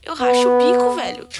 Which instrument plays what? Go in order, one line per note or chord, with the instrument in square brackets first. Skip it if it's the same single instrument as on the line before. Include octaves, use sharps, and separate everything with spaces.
[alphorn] B3